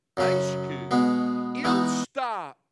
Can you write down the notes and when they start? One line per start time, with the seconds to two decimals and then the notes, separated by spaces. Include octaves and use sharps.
0.17 F#2 C#3 F#3 C#4
0.91 B2 G#3 B3
1.64 E3 G#3 B3 D#4